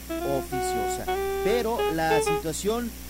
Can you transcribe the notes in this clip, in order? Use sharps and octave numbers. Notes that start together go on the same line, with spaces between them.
E4
F4
F#4
F#4
G4
G#4
A4
G#4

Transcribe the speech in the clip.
oficiosa. Pero la situación